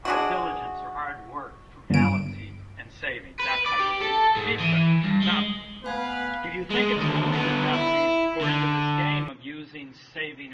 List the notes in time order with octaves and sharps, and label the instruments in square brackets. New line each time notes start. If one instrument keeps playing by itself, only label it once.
[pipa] G#3 D4 F#4
[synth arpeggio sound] G1 D7
[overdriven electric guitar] B4
D5
G4
A4
G#2
E3
G2
G#3
[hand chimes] A3 G#5 G#6 [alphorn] B3 [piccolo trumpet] B4 [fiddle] F5
[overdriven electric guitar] G#3
D#2 D3
D3 B3
E4
D3